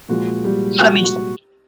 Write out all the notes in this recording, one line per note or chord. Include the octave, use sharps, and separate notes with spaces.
A#2 F3 G#3 F#4
G3 G4
F#4
F#4